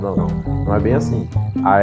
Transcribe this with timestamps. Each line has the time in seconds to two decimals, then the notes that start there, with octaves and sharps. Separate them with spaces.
0.17 E1 E3 G3
0.45 G1 C#3
0.65 E2 D3
0.91 F1 A#2 D#3 A#3
1.36 G#2
1.56 C4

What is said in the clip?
não, não. Não é bem assim. A